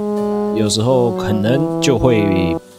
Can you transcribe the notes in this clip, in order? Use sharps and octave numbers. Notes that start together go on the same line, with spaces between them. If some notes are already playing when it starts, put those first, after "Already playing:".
Already playing: G#3
F#3
E3
E3